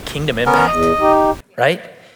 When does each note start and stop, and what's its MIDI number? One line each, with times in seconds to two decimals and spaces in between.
0.46 0.66 59
0.46 0.66 61
0.46 0.66 70
0.67 0.92 40
0.67 1.12 75
0.99 1.31 63
0.99 1.31 67